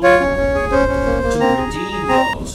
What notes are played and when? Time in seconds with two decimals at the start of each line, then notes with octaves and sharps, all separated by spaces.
0.03 F4 C#5
0.21 C#4
0.37 C#4
0.55 G#4
0.72 C#4 C5
0.88 C#4
1.06 A#3
1.23 A#3
1.40 C4 A#5
1.58 G#4
1.74 G#4
1.92 G#4
2.09 C4 A#5